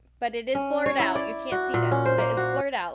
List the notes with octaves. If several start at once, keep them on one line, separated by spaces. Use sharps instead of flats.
C#4
C#5
E4
D5
F#4
A#2
C#4
C5
A#3
F#4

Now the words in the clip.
But it is blurred Yes. out. You can't see them. It's blurred out.